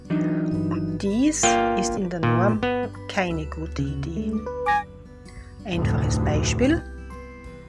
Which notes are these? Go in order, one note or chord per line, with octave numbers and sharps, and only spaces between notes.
E3 F#3 D4 D#4
A#3 F4 G5
A#2
B3
C#3
G#3 A3
B4
G#5 D6 A#6
F1 D2 A2